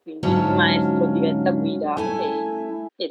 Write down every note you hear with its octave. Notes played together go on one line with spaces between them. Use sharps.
D2 G#2 F#3 C#4 F4 A5
A3 E4 G#5